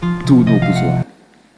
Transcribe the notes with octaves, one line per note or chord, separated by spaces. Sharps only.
F3 F4
C3
C3 D#5
F5
A3
F#5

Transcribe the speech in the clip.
tous nos besoins.